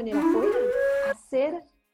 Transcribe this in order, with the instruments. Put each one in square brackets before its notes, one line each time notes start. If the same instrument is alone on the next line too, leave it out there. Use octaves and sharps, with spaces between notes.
[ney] D4
E4
F#4
G#4
B4
C#5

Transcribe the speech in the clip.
en el afuera, hacer,